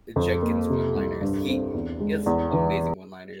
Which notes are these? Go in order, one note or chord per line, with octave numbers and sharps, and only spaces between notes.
F2
A#3
C3
C2
G2
C4
E2
G#3
E2
E3